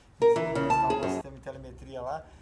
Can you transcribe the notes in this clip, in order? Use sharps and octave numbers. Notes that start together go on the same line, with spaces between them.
A#4
E3
C#3
A5
G#4
F#2